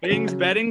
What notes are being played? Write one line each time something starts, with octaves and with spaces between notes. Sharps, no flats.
C#3 F#3 C#4